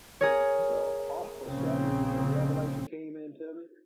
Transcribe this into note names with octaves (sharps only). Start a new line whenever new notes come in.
G#4 A#4 C#5
A#1 C#3 C4